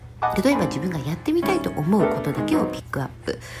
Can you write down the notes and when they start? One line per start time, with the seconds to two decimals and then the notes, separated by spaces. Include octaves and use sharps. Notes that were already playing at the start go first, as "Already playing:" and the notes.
0.22 D#5 F#5 G#5 A5 B5 D6
0.52 G#2 C4 D4 G#5 B5
1.42 D#3 G3 C#4 E4
1.99 A3 B3 D4 G4 A4 A#4
2.36 D#3 G#3
2.51 D#3 F#3 B3 C4 D#4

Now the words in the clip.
例えば自分がやってみたいと思うことだけをピックアップ。